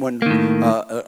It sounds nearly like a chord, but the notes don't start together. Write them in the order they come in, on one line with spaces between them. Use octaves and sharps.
A#3 D#3 A2